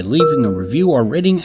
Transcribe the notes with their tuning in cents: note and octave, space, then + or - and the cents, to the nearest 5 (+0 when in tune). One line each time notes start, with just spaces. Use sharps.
A#4 +25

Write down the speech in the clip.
leaving a review or rating